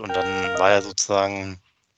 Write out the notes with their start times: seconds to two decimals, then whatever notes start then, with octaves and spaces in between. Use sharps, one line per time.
0.09 A#4 G5
0.44 F5
0.55 D#5
0.67 F5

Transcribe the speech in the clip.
Und dann war er sozusagen